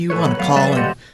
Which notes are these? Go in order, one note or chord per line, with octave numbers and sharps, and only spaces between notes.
A2 A4 B4 C#5
F#3 B5
B3 F5
G3 B4 D5 E5
G4 A4 C5 D#5 F#5